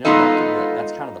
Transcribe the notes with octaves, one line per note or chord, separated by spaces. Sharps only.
G#3 B3 D#4 F4 A4 D#5